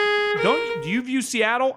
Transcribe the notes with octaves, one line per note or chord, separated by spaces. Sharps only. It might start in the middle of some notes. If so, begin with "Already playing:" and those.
Already playing: G#4
A#4